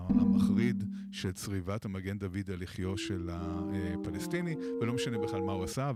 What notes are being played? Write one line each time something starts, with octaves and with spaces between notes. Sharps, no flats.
G3 A#3 B3
E4
G3 D#4
F3
C4 A#4
G#3 E4 G#5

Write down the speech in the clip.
המחריד של צריבת המגן דוד על לחיו של הפלסטיני, ולא משנה בכלל מה הוא עשה